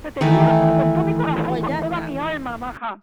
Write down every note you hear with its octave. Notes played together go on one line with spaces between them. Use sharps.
D#3 E3 A3